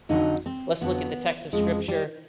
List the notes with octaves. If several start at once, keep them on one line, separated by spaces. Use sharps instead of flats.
F2 D3 F#3 D#4
C4
F2 D3 F#3 B3
F2 C#3 F3 G#3
G3